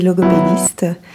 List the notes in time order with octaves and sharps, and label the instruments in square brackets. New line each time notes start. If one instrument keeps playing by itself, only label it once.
[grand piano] F#3 [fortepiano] B3 E4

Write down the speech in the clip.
logopédistes.